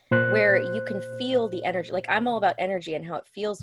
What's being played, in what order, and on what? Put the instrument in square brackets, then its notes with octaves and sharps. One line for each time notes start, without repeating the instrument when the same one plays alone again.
[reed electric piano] A#2 C5 F#6